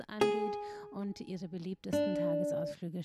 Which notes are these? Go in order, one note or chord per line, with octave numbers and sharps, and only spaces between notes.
G#4
D4